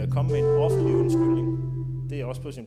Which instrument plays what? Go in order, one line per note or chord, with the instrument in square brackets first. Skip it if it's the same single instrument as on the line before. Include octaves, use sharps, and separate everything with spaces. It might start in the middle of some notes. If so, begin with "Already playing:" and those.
Already playing: [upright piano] F1
[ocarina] A4
G4
E4
F4
E4